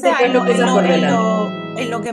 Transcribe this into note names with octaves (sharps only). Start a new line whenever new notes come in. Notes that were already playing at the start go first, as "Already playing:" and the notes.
F#3 C4 E4 D#5
E5
A2 E3 G#3 D#4